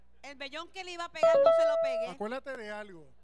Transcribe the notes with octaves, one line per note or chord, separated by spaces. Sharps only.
E5
C#5
E5